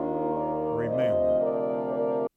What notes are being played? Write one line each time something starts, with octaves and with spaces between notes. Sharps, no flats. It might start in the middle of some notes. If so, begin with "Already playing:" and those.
Already playing: D#2 D#3 A#3 D4 F4
A#4 D5
D2 C3 F3 C5 D#5
A#4 D5
A#4 D5